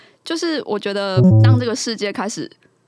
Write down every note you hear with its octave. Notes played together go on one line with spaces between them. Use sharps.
B2
F#3
A2